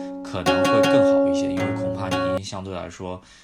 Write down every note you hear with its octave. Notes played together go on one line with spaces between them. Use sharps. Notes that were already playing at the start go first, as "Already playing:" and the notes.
Already playing: F#3 C#4
C#4 F#4
C#4 F#4
C#4 F#4
A2 F#3
C#4 F#4